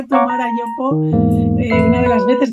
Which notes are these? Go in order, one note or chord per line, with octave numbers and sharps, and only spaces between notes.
C#5 F5 F#5 A#5 C#6 D6
A#5
D#3
E2 G#2 A#3
A1 F2 B4 E5 C7
B4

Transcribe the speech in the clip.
tomara yopo eh, una de las veces